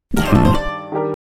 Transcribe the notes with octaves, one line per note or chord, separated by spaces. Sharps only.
G2 D#3 G3 A#4
C5
A4
C5
D5
D#3 G3 D4 G4 A#4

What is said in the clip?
嗯，